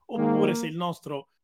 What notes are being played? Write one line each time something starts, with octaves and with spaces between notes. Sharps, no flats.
G#2 D#3 A#3